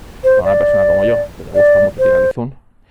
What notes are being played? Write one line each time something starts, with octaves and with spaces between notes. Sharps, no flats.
C5
D5
D5
C5